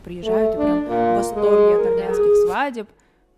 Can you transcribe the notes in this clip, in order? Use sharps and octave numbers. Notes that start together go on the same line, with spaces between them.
A3
D4
A#2
G#3
A#4
G#4